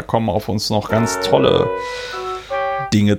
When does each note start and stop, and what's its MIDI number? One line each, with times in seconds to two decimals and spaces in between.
0.89 1.78 42
0.89 1.29 66
0.89 1.29 69
0.89 1.29 70
1.35 2.20 71
2.13 2.36 66
2.13 2.36 88
2.50 2.85 67
2.50 2.80 73
2.50 2.85 79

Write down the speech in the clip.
kommen auf uns noch ganz tolle Dinge